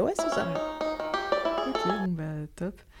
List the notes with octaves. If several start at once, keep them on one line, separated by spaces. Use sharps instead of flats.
E4
C#4
D#4
D#4
D#3
G4
D5
E4
G#4
A4
G#5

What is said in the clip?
Ouais, c'est ça. Ok, bon bah top.